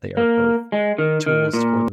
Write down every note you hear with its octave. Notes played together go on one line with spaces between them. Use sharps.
A#3
G#3
D#3
D#3
A#2